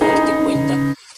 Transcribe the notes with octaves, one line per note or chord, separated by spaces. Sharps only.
D#4 G#4 B4
C#4
C#3